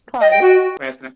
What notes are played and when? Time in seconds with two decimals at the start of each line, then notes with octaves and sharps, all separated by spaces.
0.21 D#5
0.31 G5
0.41 F#4